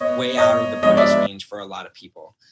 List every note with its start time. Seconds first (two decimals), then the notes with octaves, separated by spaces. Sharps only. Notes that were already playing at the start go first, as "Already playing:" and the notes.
Already playing: B3 C#5 D#5
0.38 C#5 D#5
0.82 G#2 F3 G#3 B3 D4 C#5 D#5
0.97 D5 E5